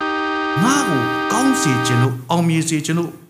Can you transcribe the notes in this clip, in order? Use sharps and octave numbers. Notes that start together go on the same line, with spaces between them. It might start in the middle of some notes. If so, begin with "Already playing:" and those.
D#4 G4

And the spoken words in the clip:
ငါ့ကိုကောင်းစေခြင်းလို့အောင်မြင်စေခြင်းလို့